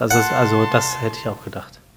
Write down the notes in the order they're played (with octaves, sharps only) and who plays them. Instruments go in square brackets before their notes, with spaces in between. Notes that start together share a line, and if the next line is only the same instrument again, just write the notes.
[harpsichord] F#5 [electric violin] A5 C6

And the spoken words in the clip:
Also, also das hätte ich auch gedacht.